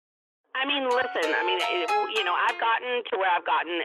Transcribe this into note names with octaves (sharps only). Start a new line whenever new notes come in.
C#4 F#5
A4 A#4 C5 D#5
E5 F5 G5 A#5
G#4 G#5 E6
G4 D#6
F4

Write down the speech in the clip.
I mean, listen, I mean, it, you know, I've gotten to where I've gotten.